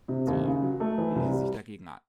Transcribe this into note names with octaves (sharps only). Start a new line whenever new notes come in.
C3
D#2
C#3
F#3
A3
E3
C2
G3